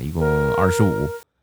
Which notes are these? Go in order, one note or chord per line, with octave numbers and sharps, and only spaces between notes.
A#4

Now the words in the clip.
一共二十五。